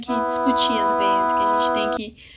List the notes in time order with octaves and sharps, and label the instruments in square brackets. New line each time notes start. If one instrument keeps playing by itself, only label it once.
[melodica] B3 E4 B4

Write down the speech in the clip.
que discutir às vezes, que a gente tem que